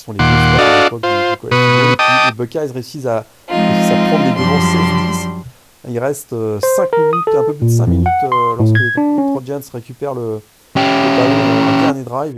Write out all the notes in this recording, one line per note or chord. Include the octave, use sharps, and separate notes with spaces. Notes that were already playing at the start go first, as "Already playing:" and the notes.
D#2 A#2 F#5 C6 D6
D4 F#4 A4 D5 D#5 F5
F4 C5
B2 B4 C#6 D#6
D#5 G5 A5 D6 D#6
F3 G#3 C4 D#4 F4
F#2 F3 G3 D4 C6
C5
A#4
D#6
A4
A#2
F2
F#5
C6
A2
G#6
D4
C#4
C#4 G4